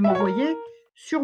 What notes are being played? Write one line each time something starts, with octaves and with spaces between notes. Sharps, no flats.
E5
F#4
C#5
A#4